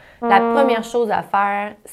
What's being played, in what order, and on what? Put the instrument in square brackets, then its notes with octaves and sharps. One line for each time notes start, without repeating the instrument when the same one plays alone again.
[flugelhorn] A#3